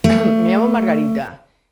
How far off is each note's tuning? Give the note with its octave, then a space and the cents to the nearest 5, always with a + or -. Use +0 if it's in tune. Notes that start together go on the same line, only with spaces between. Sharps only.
A3 +25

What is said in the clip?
me llamo Margarita